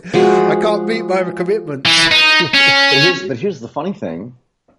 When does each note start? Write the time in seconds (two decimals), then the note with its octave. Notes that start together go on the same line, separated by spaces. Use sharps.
0.14 F3 G#3 F#4
1.86 E3
2.12 D#4
2.55 C#4